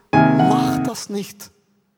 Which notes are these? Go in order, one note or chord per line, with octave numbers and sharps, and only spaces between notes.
C3 D#3 A#3 G#5
F#5